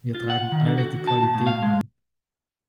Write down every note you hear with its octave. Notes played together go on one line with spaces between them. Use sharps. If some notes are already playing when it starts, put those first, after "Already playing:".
F4
F#5
D#3
D3
F#4
A5
A#2
A2
F5
G#3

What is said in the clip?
wir tragen alle die Qualitäten,